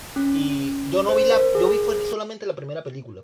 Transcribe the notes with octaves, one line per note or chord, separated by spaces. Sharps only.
C#4
C5
A#4
G#4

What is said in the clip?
Y yo no vi la. Yo vi fue solamente la primera película.